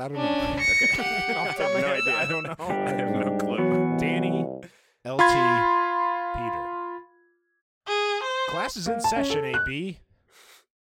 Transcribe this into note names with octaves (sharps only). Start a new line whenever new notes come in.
C#4 D4
A#6 C#7
G4 F#5
C#5
E6
G1 G3 D4 G4
G#2
E3 F#3 B3 F#4
C2
F4 B5 C6 G#6
G#4
C5
A#3
A5
C#4
A4
F#6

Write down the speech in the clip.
I don't know. Okay. Off the top of my I no head, idea. I don't know. I I don't have know. no clue. Danny, LT, Peter. Class is in session, AB.